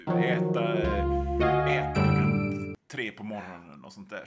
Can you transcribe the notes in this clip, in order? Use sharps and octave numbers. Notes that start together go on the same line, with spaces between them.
D#3 F3 F#3
C#2 F4
D2 F#4 D#5 F5 G#5
F#2 A2 D3 G3 E6 D7